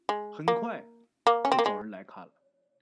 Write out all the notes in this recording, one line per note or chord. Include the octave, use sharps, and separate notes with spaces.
G#3
A#3
A#3
C#4
C4
A#3
G#3